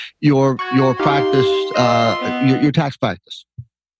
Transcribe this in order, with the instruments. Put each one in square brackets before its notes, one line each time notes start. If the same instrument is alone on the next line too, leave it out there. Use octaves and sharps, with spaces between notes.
[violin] F#4 [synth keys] C#6 F#6 G#6
[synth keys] D#4 G4 F5 [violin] C6
[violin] F4 C6 [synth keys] D#5 E6
[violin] B3